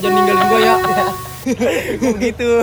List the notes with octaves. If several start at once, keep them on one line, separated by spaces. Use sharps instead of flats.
F#4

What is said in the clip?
jangan ninggalin gue ya. Begitu.